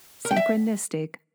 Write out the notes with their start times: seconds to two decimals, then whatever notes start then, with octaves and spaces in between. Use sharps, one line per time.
0.25 A#4
0.31 G5
0.36 E5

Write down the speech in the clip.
synchronistic